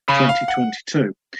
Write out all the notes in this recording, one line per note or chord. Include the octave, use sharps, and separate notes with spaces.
C#3 B5
F5
F#5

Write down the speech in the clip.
2022.